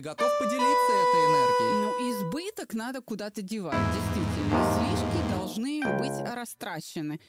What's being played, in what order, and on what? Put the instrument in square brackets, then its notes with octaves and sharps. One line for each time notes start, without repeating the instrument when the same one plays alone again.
[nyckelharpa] D5
B4 B5
[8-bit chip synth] E2 G#2 [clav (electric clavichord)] E4
[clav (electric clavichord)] D#2 C3 D#3
C#2 G5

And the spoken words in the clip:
готов поделиться этой энергией. Ну, избыток надо куда-то девать, действительно. Излишки должны быть растрачены.